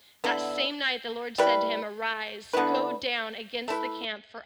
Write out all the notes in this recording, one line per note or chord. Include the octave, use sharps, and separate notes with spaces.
D3 B3 E4
G3 E4 B4
D3 B3 E4 B4
A3 E4 B4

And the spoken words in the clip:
That same night, the Lord said to him, Arise, go down against the camp, for